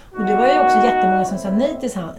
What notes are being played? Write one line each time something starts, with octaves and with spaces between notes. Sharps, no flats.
E2 D#3 F#3 B3 D#4 F#4
A2 E3 G3 B3 C4 E4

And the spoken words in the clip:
Och det var ju också jättemånga som sa nej till, han,